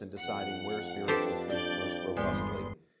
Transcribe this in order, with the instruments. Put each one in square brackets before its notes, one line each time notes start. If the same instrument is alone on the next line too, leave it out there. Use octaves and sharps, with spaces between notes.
[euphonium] F2 [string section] F#5
[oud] B3 [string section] D4 [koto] G4 A4 C5
[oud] D4 [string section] D5 G6
[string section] G1 E2 C6 [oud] G3 G#3 B3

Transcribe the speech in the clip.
in deciding where spiritual truth most robustly